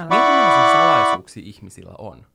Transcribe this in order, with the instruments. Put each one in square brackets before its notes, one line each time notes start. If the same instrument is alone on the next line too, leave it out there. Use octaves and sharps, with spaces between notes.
[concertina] E4 D5 F#5 B5 C#6 D6